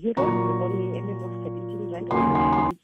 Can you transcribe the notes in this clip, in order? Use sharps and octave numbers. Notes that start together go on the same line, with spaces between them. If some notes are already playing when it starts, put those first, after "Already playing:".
A#2 F#3 A#3 A#5 C#6
D#2 C#3 F#3 A#3 G#5 C6
G#5 C6
C6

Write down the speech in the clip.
euro, the bone more 17 rand and 37